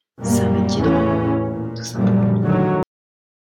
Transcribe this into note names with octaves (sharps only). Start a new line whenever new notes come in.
F#2 A#2 G3 A#3
A1 E2 A2 C#3 E3 C#4
A#2
F#2 A#2 D3 F3 G3
A2 D3 D#3 F#3